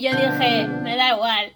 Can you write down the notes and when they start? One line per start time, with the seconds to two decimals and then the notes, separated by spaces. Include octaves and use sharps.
0.12 B2 D3 F3 B3 C4 D4 G6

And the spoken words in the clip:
yo dije, me da igual.